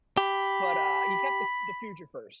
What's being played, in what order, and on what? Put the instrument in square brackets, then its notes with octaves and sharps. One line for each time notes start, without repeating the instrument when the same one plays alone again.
[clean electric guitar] G4 [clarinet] B5